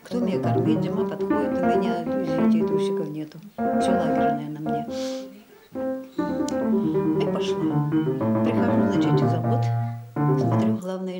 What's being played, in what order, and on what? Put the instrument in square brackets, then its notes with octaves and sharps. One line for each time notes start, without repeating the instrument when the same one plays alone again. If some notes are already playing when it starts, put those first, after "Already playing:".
[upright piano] F#3
F#3
C3
A#2
C3
D#3
F#3
F#3
G3
G3
D4
C4
C4
A#3
G3
A#3
C4
C4
A3
G3
G3
A#3
C4
A#3
C4
A#3
C4
A#3
C4
A#3
A#3
C4
C4
D4
C4
D4
C4
A3
G3
D#3
G3
D#3
G3
F#3
G3
G3
D#3
D3
D#3
C3
A2
A2
A2
G2
A2
G2
D#3
D3
C3
A#2
A#2
D3
C3
A#2
A2